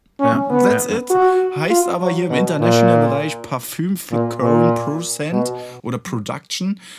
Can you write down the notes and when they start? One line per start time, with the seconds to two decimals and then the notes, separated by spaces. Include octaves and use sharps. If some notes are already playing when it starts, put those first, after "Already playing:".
0.20 C#4
0.50 B3
1.10 F#4
1.70 F4
2.00 F#3
2.30 B2
2.61 A#2
4.12 A#2
4.42 A#2
5.32 B2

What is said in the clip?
Ja, That's ja, ja. it. Heißt aber hier im International-Bereich Parfüm Flacon Procent oder Production.